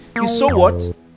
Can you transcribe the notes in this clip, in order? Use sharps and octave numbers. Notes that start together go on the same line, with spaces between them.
A#3
F2